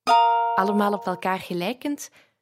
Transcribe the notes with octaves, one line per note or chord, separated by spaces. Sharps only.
A#4 F5 D#6